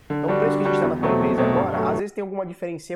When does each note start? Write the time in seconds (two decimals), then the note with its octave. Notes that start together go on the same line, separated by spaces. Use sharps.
0.10 D3
0.28 G3 D4 F#4
0.46 D3
0.65 G3 D4 F#4
0.83 E2
1.01 B2 F#3 A3 C4
1.20 E2
1.38 B2 F#3 A3 C4
1.56 G2
1.74 F#3 A3